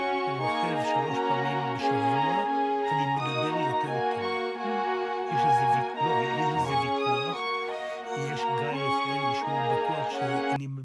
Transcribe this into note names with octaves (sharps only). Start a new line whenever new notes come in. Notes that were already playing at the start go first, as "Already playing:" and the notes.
Already playing: C#4 F#4 C#6
A#3 D#4 G#4 C#6
A#5
A#3 C#4 F#4
A#3 C#4 G#4 G#5
A#5
C#4 G#4 G#5
A#5
A#3 D#4 F#4 D#6
A#5
A#3 F#4 G#5
C#6
A#3 F#4 G#5
A#3 F#4 G#5
A#3 D#4 F#4 A#5
C#4 G#4 C#6
D#6
A#3 F#4 C#6
D#5
A#3 F#4 F#5
A#5
C#4 G#4 C#6
A#3 D#4 G#4 A#5
A#3 C#4 G#4 F#5